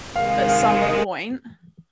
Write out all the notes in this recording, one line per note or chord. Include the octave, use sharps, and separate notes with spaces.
C3 D#3 G#3 F5
F5
D#5